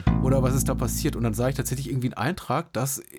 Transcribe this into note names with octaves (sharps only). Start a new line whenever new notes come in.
A1 B2